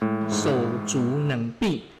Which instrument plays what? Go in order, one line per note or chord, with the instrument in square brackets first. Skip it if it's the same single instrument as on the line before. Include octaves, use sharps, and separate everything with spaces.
[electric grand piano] A2 [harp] G#3
[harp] E3
[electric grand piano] G#2
[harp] G#3
E3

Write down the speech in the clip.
手足冷痹、